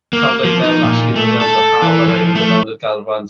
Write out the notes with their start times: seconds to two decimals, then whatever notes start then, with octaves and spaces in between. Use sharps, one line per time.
0.13 A#3
0.45 F3
0.63 D#4
0.84 A#2
1.16 A3
1.41 A4
1.82 E3
2.08 F3
2.35 A3